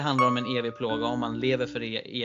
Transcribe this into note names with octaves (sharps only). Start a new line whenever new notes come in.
D5 C#6 D#6
A#1 D4 F#6